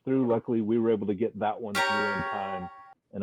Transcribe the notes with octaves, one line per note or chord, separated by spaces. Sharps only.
C#4 G4 C#5 A#5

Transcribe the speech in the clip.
through. Luckily, we were able to get that one through in time and